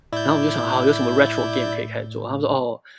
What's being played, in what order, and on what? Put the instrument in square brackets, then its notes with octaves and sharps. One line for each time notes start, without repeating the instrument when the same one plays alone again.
[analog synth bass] A2 [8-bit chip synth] E4 G6 [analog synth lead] D5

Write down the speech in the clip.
然后我们就想，好，有什么 retro game 可以开始做？然后他说，哦，